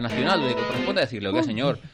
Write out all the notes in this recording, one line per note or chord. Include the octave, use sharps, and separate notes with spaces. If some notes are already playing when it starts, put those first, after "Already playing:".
D#2 B2 D#3 A3
G3 A#5
B4 E5
G#4 D#5
G2 G3 B3 C4 F4 C5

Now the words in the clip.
Nacional, donde corresponde decirle, oiga, señor,